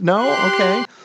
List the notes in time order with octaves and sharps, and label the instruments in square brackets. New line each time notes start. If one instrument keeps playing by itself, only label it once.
[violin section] G4 C6 F#6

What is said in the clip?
No, okay.